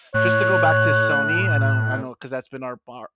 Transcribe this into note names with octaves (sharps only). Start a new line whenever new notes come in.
A2 C#5 F#6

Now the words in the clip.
just to go back to Sony, and I, I know because that's been our, our